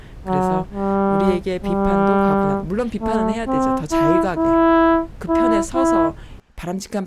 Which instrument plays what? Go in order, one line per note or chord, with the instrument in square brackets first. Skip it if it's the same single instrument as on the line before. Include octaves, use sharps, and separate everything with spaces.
[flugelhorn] F#3
G3
G3
A3
C4
E4
E4
E4
E4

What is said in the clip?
그래서 우리에게 비판도 과분하다. 물론 비판은 해야 되죠. 더잘 가게. 그 편에 서서 바람직한